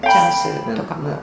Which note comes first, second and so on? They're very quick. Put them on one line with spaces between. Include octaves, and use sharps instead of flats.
F5 G5 B5